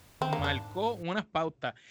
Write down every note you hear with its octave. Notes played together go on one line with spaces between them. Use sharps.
D#3 C4
A#3
F2
D4
G#2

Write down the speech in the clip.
marcó unas pautas